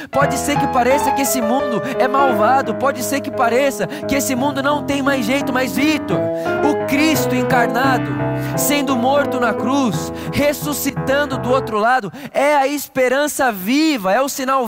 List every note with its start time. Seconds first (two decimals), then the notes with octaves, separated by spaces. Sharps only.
0.13 E5
0.21 E2 F5
0.55 E2 G#5
0.90 G#3 A5
1.00 A5
1.07 G#5
1.25 G#3 E5
1.42 D5
1.59 G#3 D5
1.94 G#3
2.18 F4
2.28 G#2 E4
2.64 G#2
2.98 G#2
3.33 G#3
3.68 G#3
4.02 G#2
4.36 C3
4.71 F2
5.06 C3 D4
5.41 F2
5.76 G#2 D4
6.10 E3 E4
6.46 G#2 F4
6.58 F4
6.63 G#4
6.80 G#2
6.97 C4
7.14 C2 B3
7.38 B3
7.50 E3
7.61 C4
7.84 C2 D4
8.19 C2
8.54 E3 C4
8.89 A2
9.16 C4
9.23 A2 B3
9.46 B3
9.57 A2 C4
9.93 E2
10.27 E2
10.61 E2
10.96 E2
11.32 C2
11.44 B4
11.49 A4